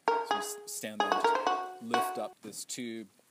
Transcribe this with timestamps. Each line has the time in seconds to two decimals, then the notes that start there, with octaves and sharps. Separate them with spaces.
0.08 A#4
0.31 G#4
1.00 G#4
1.12 F#4
1.24 A#4
1.35 C5
1.47 F#4
1.94 F#4